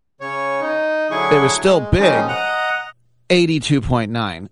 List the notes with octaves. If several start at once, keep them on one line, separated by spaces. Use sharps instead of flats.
C#3 C#5
D#4
D3 F#3 E4 G#4 C#6
G#3
D#3 F3 G3 G#3 C#4 D#4
D#5 F#5 A#5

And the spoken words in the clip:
it was still big 82.9.